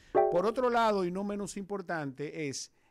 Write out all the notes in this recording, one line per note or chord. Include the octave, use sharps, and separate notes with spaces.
F#4 G#4 D5 E5 G5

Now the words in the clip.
Por otro lado, y no menos importante, es